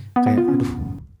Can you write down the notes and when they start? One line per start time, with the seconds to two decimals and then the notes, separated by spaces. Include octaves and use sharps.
0.16 B3
0.27 B3
0.38 F4
0.48 C#4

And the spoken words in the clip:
Kayak aduh,